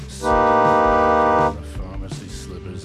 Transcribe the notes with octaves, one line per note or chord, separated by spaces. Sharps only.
A#3 D#4 G4 B4